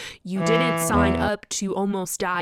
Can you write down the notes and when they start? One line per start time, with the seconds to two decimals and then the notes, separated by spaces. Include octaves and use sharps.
0.39 E3
0.93 E2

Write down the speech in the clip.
you didn't sign up to almost die.